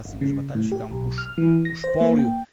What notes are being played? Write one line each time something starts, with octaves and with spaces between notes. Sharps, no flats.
G1
C#3
A2
G4
B1
F6
E3
A#6
C5
A#3
G5